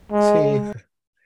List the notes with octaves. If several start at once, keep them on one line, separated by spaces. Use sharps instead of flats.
G#3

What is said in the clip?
Sí.